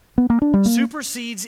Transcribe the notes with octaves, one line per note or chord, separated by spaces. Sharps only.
B3
A#3
D4
G3
A#3